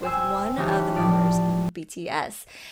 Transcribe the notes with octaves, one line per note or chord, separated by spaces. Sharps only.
C5 G5 G#5 E6
E3 A3 C#4 D#4 G4
A2 F3 A4 D5